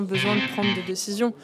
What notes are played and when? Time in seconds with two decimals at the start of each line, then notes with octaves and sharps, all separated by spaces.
0.15 C3
0.25 B2
0.37 C3
0.63 A#2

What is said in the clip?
besoin de prendre de décision.